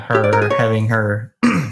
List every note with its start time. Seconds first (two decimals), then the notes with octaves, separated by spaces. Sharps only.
0.15 G4
0.24 D5
0.33 A#4
0.42 G#4
0.50 C#5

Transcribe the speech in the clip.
her having her